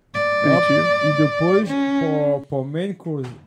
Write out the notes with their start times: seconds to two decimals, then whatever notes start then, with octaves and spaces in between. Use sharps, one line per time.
0.15 D5
1.67 C#4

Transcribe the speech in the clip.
ó, e depois, para main course,